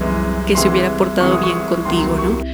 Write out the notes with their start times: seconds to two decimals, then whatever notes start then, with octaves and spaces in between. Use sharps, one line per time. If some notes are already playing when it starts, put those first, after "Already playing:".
Already playing: F#2 E3 G#3
0.55 C2 C3 E3 G#3 C6
1.20 C2 C3 E3 G#3 C#6
1.32 D#6
1.43 C#6
1.85 D#2 D#3 F#3 C6
2.02 C6
2.19 C#6